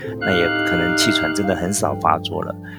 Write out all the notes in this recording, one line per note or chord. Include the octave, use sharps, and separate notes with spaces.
D#4 G4 F5 F#6